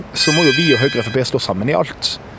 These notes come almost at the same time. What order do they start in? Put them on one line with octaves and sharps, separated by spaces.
D#7 G6 B6 G#6 D7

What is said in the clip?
så må jo vi og Høyre og Frp stå sammen i alt.